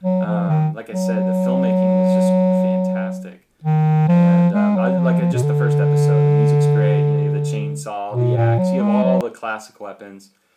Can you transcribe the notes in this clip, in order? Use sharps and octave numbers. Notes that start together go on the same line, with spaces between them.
F#3
F3
D#3
F#3
D#3
F3
G#3
F#3
F3
F3
B2
D3
B2
A#2
F#3
G#3
F#3